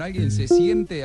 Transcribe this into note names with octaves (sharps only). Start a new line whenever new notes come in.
G#2
F4